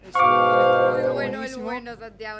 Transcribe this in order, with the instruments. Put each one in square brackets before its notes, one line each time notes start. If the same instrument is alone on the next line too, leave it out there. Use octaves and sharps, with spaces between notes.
[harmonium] G#2 B2 [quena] C5 [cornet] F5 [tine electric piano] C#6 D6